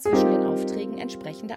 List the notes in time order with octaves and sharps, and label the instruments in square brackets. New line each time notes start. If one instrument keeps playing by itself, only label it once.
[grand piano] G#4
[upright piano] G3 C4 F4 A#4 [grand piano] D#4 G4